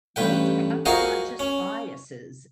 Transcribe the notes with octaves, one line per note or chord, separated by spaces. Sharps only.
A1 G2 B4 G5
F4 F#4 G#4 A#4 C5 D#5
C#4